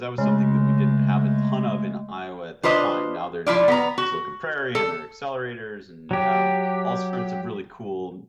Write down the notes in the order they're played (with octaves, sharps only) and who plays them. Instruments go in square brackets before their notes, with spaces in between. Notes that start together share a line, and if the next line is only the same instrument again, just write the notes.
[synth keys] C#3 [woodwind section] G#3 A3
[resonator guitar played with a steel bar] D4 F4 B4 C5 D#5
F3 E4 F4 D5
B3 A#5
F#4
A4
[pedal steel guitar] F#3 G4